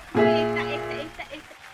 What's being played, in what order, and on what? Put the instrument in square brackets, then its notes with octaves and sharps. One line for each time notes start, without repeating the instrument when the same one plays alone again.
[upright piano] A#2 G#4 E5